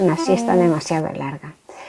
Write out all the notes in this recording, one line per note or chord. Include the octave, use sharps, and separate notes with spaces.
E4
C4
A#3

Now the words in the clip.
una siesta demasiado larga.